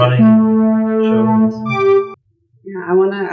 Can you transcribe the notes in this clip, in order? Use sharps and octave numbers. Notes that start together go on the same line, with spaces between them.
A3
G4 D6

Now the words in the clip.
running show. is- Yeah, I wanna.